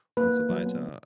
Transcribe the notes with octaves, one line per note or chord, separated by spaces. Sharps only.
A#3 B4
A#3
F#3
B3